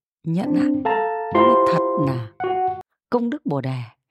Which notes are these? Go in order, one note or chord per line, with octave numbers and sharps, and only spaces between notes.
C4 D4
A4 F5 A5 A#5
E4 F4 G4 C5 A#5 C6
F#4 F#5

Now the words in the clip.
nhận lại. Nó mới thật là công đức bồ đề.